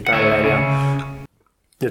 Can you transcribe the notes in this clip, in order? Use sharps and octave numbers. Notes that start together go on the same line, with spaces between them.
F#5
D2 C#5 E5
C#3